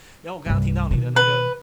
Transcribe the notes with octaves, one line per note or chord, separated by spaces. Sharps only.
C2 G2
B2 D#3
B4